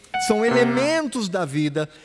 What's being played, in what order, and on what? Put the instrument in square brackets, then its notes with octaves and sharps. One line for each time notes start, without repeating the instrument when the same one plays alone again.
[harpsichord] F#5
[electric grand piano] C3 A#3